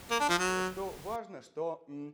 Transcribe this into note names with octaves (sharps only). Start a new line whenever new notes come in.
A#3
D4
F3
F#3